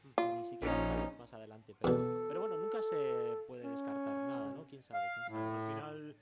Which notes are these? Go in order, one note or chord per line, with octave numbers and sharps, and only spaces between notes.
F4
A#1 C#4 D#4
E2 B2 A4
C#4
F5
A2